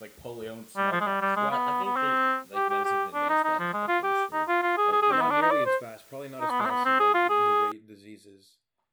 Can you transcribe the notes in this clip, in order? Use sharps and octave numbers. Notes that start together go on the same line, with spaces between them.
G3
F3
G#3
G3
G3
G#3
B3
B3
C4
G4
G4
G4
D4
D#4
D#4
F3
G#3
F4
G4
D#4
F4
F4
G#4
G#4
G#4
C4
B3
D4
D#4
D5
C5
D#4
B3
G#3
C4
B3
C4
G#4
F4
G#4